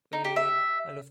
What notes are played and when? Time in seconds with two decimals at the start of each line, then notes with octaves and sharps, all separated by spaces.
0.13 D#4
0.25 G4
0.36 E5